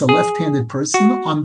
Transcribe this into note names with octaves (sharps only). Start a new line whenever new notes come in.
G#4
F#4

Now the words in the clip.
a left-handed person, on